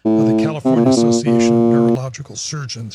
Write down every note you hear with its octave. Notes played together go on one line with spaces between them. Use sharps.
A2
C3
A#2
C3
A#2
A#2